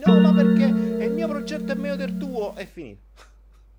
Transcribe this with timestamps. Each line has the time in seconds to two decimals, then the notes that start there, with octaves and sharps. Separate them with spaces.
0.06 F#3 A3 A#4